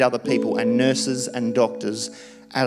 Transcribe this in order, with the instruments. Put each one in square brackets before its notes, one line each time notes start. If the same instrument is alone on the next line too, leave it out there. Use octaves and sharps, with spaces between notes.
[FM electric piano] A3 C#4 B4